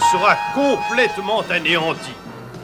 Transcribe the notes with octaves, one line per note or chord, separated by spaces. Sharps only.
G#5 A#5